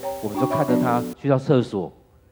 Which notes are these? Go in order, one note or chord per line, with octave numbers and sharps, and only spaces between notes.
C#5 G5 A#5
D4 F#4 G5 C#6
C#5 E5 B5 C#6 D6
F3 B3 D4 F#4 D5
A4